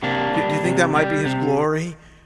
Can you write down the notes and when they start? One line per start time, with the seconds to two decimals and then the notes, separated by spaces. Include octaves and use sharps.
0.03 C3 A#3 D4
0.34 G3
0.65 C3
0.95 G3
1.25 C3